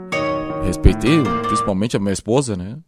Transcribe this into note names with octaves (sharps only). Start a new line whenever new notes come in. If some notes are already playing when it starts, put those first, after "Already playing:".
Already playing: F#3
D#3 C#5 D#5
D#3
A2
C5 D5
A#3 C5 D5
C5 D5